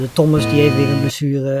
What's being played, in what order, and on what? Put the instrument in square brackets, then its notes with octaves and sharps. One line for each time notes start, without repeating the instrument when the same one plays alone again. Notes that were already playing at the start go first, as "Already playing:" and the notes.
[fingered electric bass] A2 [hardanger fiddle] B3 D#5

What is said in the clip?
De Thomas die heeft weer een blessure.